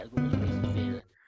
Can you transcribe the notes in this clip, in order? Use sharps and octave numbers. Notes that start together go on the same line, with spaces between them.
D3 B3
G2 C4
G#3
G2 B3
G2
B3